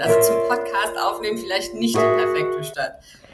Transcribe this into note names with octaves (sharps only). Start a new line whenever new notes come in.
F4 A#4 B4 C#5 D5 E5
E4 F#4 G#4 A#4 E5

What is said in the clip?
Also zum Podcast aufnehmen vielleicht nicht die perfekte Stadt.